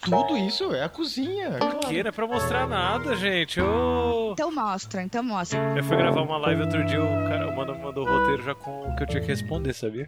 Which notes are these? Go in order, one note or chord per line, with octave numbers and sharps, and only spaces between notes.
A#4 C#5 E5 F#5 G#5 A#5
D4
E2 B2 A3 A4 C#5
A#4 C6
E2
C#3 A3
F1 A3
G2 E3 E5
C2 B4
G#5
C#2 B2 F5
F2 A2 E3 A4 D5
G2 A#2 G#3 A#6
C#2 G4